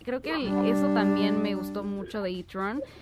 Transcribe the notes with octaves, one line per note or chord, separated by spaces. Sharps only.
G3 D4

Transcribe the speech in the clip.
Creo que eso también me gustó mucho de e-tron.